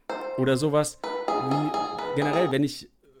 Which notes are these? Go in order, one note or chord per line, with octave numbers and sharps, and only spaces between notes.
C5
B4
G#4
G#4
G#4
B4
G#4
G#4